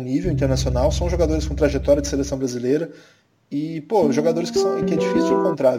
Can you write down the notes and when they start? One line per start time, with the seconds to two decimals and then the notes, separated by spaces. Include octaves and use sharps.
0.23 C2 F2
4.02 A#3
4.56 G4
4.82 F#3
4.97 B4
5.15 E4
5.30 G4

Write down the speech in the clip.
nível internacional, são jogadores com trajetória de seleção brasileira. E, pô, jogadores que, são, que é difícil de encontrar,